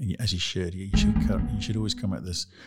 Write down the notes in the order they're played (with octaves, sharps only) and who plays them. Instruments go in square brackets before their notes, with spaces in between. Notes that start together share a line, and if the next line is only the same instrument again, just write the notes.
[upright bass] G#3
A#3
B3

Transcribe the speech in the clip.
as you should. You should you should always come at this,